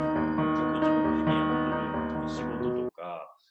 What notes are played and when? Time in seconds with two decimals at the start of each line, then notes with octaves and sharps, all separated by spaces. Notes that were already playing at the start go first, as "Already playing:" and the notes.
Already playing: D#2 D#3 B3 D#4
0.15 D#2
0.38 D#3
0.60 B3
0.82 D#4
1.04 D#2
1.27 D#3
1.50 B3
1.72 D#4
1.94 D#2
2.15 D#3
2.37 B3
2.60 B2